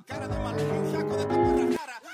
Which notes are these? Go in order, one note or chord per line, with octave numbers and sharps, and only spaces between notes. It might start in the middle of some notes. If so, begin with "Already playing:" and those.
G#1
G#1
D3
G2 D#4 G4
G#3
G#1
C4 F4 G#4
B2